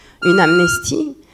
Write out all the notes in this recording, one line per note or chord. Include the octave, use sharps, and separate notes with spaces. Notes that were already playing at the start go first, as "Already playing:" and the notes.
F6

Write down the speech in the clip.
une amnistie,